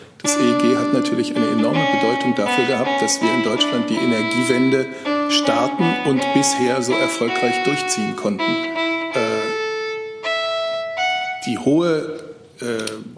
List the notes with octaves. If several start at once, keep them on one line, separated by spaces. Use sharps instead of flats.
D4
D4
C#4
B3
C#4
E4
D4
E4
D4
C#4
B3
C#4
E4
F#4
E4
E4
A4
E5
F#5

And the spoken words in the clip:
Das EEG hat natürlich eine enorme Bedeutung dafür gehabt, dass wir in Deutschland die Energiewende starten und bisher so erfolgreich durchziehen konnten. Äh, die hohe äh,